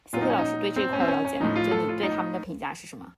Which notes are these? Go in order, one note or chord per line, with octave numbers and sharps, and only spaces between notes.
A#2 F#3 F4
D#4
C#4
D#4
C4
C#4
C4
C#4
C#4
A2 F3 D#4
F4
A4
F4
D#4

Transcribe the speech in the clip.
C K 老师对这一块有了解吗？就你对他们的评价是什么？